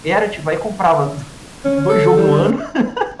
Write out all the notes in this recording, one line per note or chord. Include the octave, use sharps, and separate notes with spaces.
C#4
A4
G3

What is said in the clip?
E era tipo, aí comprava dois jogos no ano.